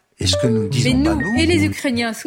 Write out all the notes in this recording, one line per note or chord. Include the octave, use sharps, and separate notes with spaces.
F#2
D5
A4
C#3
D2
A#6
F2
G2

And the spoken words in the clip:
est-ce que nous ne disons pas nous Et les Ukrainiens,